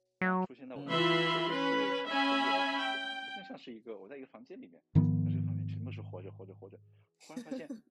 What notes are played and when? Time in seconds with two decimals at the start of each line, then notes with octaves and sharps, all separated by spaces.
0.21 F#3
0.90 E3 F4 E5 B5 C6
1.51 C#4 B4
2.09 C#4 E5 G#5 B5
2.80 G5
4.95 G#2 D#3 F3 B3